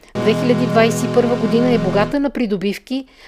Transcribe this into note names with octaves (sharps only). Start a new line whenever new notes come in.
B2 E3 G#3